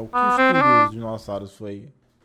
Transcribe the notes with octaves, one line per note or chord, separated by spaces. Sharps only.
B3
C4
C4
D4